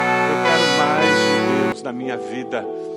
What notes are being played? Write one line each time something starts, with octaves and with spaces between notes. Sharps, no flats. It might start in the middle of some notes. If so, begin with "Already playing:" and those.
Already playing: B2 F#3 A4
B4
A2 F#3 B4